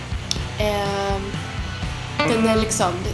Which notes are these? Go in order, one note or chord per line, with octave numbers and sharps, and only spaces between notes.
D4
D#3
A3